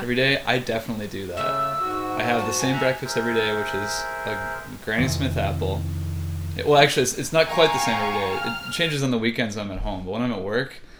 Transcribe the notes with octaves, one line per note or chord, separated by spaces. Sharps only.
C#3 A3 E6
G#2 F#4
A5
G#5
E5 F#5 A#5
G#4 A#4 C5 E5
F2 C3 D#3 E3
F5 G5 G#5 A#5 C#6
F6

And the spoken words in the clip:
every day. I definitely do that. I have the same breakfast every day, which is a Granny Smith apple. It- well, actually, it's, it's not quite the same every day. It changes on the weekends when I'm at home, but when I'm at work,